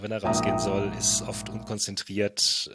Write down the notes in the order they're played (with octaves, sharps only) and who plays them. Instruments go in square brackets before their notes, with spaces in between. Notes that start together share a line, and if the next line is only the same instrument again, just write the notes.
[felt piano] A#1 G#2 E5 G5 A#5 D#6